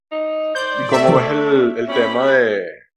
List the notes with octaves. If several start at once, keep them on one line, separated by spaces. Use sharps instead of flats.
D#4
C5 D5 G6
A3 E5
C4 C#4 G4 B5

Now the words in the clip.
¿Y cómo ves el, el tema de